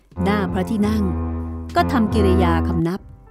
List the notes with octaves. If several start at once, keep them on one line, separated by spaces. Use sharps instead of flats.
F2
F2
E2
F2
E2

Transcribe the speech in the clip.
หน้าพระที่นั่งก็ทำกิริยาคำนับ